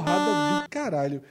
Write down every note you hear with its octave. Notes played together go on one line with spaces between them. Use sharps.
D4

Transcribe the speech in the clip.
porrada do caralho.